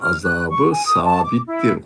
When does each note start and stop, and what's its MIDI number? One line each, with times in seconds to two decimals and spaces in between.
0.02 0.18 89
0.24 0.44 90
0.50 0.71 85
0.72 0.83 80
0.86 1.00 87
1.05 1.21 81
1.24 1.40 86
1.48 1.71 64